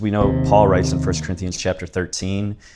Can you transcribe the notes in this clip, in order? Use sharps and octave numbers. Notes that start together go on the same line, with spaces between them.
D#2 C3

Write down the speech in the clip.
We know Paul writes in 1 Corinthians chapter 13,